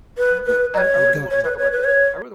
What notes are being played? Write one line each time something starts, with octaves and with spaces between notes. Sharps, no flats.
B4
B4
D#5
C#5
C#5
B4
C#5
B4
C#5